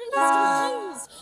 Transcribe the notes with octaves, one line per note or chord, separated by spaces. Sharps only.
C#4 E4 C#5